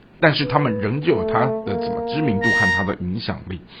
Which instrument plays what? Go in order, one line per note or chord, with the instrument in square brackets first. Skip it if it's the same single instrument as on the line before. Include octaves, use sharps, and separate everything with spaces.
[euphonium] B4
A3
A#3
[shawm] A#5